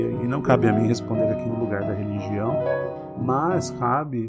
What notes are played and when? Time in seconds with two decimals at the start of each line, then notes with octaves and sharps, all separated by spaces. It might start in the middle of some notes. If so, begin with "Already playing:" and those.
Already playing: B4
0.12 C#2 B2 F#3
0.46 E2 B2 F#3 G#4
0.63 F#5
0.72 E5
0.80 G#2 F#3
1.14 C#2 B2 F#3 D#5
1.47 F#2 D#3 F#3
1.81 D#2 C#3 F#3 E5
2.15 F#2 D#3 F#3
2.45 E5
2.49 C#2 C#3 F#3 D#5
2.60 B4
2.66 C#5
2.83 F#2 D#3 F#3
3.17 C#2 C#3 E3
3.51 C#2 B2 F#3 E5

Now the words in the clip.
e não cabe a mim responder aqui no lugar da religião, mas cabe